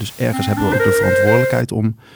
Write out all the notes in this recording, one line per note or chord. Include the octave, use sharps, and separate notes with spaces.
C4
D4
C5
A#4
C5
C5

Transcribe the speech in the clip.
Dus ergens hebben we ook de verantwoordelijkheid om